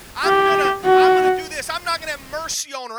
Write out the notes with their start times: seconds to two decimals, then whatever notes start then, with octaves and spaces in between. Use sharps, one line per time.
0.25 G4
0.85 F#4